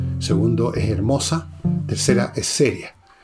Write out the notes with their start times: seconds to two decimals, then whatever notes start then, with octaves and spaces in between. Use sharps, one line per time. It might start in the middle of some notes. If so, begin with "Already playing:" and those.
Already playing: F2 C3
0.31 E3
0.75 F2 D3
1.64 G2 D3 F3
2.09 G3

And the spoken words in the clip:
Segundo, es hermosa. Tercera, es seria.